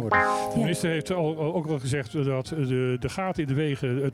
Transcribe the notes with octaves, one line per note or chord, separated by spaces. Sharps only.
G#3 C4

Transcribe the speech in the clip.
worden. De Ja. minister heeft al, al- ook wel gezegd dat de, de gaten in de wegen het